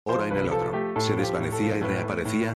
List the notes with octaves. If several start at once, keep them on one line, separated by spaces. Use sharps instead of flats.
F3 C5
C2 B4
F3 A4
A3 G4
A2 A4
F3
G4
A2
A4
F3
A2 B4
A3
A2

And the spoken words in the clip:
ora en el otro. Se desvanecía y reaparecía,